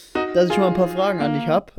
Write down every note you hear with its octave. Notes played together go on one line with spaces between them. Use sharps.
D#4 F#4
F4 G#4
A#3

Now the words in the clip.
Dass ich mal ein paar Fragen an dich habe.